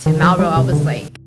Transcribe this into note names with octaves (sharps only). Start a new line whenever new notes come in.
D#3
F3
G3
C3
D3